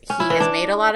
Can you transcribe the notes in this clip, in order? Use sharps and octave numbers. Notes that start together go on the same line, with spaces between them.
C#4
E4
E3
D4